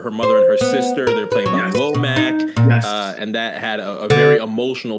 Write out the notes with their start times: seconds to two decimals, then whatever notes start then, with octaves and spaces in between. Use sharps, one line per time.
0.23 C5
0.61 B3
1.07 A#4
1.32 B4
1.46 F#3
1.75 B4
1.94 B2
2.16 D#4
2.56 A#2
4.10 D3